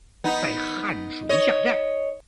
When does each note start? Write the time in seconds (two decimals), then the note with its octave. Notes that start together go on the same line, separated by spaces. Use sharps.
0.24 B3 D#4
1.29 C#5 D#5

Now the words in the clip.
在汉水下寨。